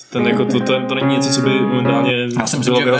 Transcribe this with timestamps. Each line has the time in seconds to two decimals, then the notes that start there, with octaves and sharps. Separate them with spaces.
0.19 G#3
0.61 C4
1.01 C#3
1.43 G#3
1.85 C#3